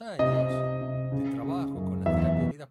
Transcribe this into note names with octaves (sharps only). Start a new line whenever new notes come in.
C3 D#5
C3
C3
C#3
C#3
F#2
E2 E5
B2